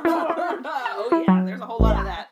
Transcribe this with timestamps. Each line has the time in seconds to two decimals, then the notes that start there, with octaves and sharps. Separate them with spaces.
0.05 E4
0.30 E4
0.86 A5
1.12 E4
1.28 F#3
1.80 A1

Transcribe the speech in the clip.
oh yeah. There's a whole lot of that.